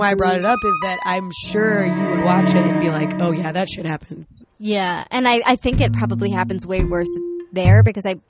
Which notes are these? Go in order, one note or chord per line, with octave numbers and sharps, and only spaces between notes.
G3
D#6
B5
D3 F#3 D#4 E4
A2 A#3
F4
G#2